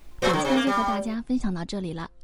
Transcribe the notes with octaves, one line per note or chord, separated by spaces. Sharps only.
A2
D3
C3
A#3
G3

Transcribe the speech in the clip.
本期呢就和大家分享到这里了。